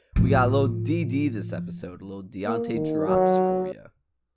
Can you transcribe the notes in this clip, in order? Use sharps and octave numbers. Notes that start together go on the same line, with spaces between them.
A2 F3
A#3
D#3
F#3